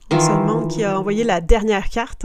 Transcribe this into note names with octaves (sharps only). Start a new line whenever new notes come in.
D#3 E3 F4